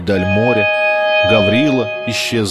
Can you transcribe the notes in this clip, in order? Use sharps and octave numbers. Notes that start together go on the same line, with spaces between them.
D#5 G#5